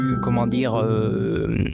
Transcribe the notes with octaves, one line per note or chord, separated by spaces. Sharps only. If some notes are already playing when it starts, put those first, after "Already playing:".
Already playing: B2 E6 G6
C2
A3
C4
B2
C2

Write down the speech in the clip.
comment dire